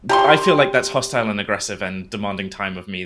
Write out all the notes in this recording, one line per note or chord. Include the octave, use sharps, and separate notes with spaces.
G4 A#5 C6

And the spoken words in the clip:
I feel like that's hostile and aggressive and demanding time of me.